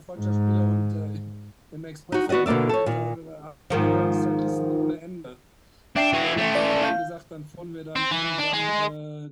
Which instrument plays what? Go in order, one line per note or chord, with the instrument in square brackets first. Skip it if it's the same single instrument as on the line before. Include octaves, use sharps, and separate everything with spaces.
[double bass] G#2
[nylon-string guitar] D#4 F#4
B3 F#4 D5 D#5 F#5
B2 D3 A#3 D5 E5
A4 C#5
A#2 D#3
[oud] G#2 D#3 F3
[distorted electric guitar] D4 [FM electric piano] E5 G5 C7
[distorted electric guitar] E3 F#4
A3 C#4
[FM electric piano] D5
F5 G6
[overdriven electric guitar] C4
E3
D4
G#3